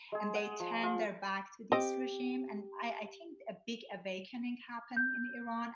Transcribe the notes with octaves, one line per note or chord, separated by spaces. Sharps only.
G#3 G#4
F#5
F3
F4
C4 G4 D#5
G6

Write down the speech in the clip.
And they turn their back to this regime. And I, I, think a big awakening happened in Iran.